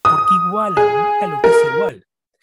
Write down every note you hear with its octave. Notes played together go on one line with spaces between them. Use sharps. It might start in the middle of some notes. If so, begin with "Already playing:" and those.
D#6
G#4
A#4